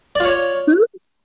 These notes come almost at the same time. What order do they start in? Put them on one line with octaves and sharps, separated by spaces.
D5 F4 C#5